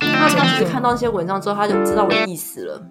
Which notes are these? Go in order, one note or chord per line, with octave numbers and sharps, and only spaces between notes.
D3 F3 A3 D4 D#4
C4
D4
D4
C4
G3 D4 F4 A4
A3